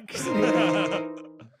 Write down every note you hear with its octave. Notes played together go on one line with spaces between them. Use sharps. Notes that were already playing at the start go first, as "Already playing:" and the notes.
E3 D#4 A#4 C5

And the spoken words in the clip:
works. Yeah.